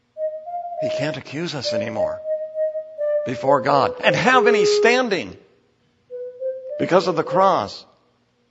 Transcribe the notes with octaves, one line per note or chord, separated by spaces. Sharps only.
D#5
F5
F5
D#5
D5
D#5
D#5
D#5
D5
C5
B4
C5
G#4
B4
C5
D5
B4
B4
C5